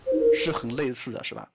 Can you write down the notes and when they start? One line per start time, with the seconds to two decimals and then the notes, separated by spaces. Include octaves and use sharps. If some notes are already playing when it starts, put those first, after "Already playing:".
0.06 C5
0.13 D#4
0.19 A#4